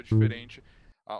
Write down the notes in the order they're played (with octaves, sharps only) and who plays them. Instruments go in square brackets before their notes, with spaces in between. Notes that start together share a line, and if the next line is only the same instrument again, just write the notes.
[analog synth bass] A2